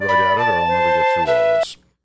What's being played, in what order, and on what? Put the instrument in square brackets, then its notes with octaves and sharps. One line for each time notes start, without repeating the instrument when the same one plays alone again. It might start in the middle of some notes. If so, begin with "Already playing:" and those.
Already playing: [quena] D5
[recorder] B5
A5
[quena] C5
[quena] B4 [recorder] E5